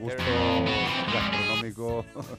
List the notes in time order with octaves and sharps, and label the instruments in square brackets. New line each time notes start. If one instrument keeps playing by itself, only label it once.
[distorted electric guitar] F2
B3 F#4
E3 C4
G3 G#3
G#4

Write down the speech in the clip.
gusto gastronómico.